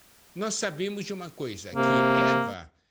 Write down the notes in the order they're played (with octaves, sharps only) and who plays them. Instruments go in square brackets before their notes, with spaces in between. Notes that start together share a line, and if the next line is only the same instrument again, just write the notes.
[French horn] C3 [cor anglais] A#3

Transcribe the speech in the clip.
Nós sabemos de uma coisa, que Eva